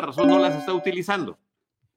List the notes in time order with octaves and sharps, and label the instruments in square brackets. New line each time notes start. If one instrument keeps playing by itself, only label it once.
[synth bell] D5
C#4
F#5
D5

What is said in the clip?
razón no las está utilizando.